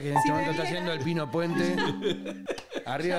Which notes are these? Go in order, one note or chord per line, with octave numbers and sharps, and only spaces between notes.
A5
G3 C#4 G#6